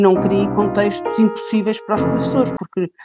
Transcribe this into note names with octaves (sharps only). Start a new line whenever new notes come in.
C2 B2 G3 C#4 D#4
D4 E4
D#4 F4
D#4 F4
G#4 A#4
F1 F2 C#3 E3 A3